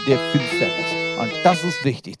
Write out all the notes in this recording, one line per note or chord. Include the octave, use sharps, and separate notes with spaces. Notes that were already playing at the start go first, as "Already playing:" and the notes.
Already playing: G#4
E3 E4
A#4
F3 F4 A4
E3 E4
E3 E4
E3 E4
D#3 D#4 G#4
B4